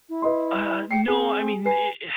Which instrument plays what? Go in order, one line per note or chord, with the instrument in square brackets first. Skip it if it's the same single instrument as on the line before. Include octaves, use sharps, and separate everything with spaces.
[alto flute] E4
[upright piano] B4 D#5 C6
[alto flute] G5 [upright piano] C7 C#7
[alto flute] C4 [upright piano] G#4
[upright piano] B4 C7 [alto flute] G#5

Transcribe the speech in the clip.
Uh, no, I mean, it,